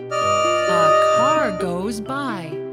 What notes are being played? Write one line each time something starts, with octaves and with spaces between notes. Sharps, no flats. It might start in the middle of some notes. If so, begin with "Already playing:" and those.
D5 D#5 F6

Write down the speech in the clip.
A car goes by.